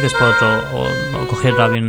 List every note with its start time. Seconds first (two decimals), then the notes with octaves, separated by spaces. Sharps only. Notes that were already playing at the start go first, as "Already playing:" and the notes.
Already playing: C5
0.14 A#4
0.81 C5
1.16 F#4
1.50 B4